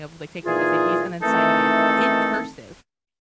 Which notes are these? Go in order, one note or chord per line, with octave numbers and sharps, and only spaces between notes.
A#2 E3 D#4 F4 G#4
D#3 E3 A3 C4 D#4 A4